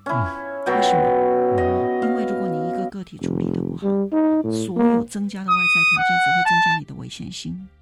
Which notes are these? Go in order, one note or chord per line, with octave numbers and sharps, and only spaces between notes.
C#4 E4
B2 F#3 G5
D#5
F5
F1
G3
D#4
A2
A#3
D#6
F#5
A5